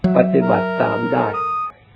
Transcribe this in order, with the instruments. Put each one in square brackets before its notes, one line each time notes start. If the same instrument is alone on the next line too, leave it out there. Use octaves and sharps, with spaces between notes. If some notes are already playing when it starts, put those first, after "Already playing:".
[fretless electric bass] F#3 [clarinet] E5
[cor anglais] A#4
[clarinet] A4
D#6